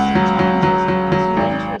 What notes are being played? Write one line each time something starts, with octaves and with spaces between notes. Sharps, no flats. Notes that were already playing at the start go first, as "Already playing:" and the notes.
Already playing: C#2 F#5
F#3
F#3
F#3
F#3
F#3
G#1